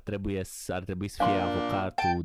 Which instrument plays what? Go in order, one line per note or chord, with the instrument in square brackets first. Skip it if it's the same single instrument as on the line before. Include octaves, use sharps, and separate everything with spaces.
[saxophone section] A#2 A#3 D4 [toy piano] F5 C6
[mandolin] G5 A5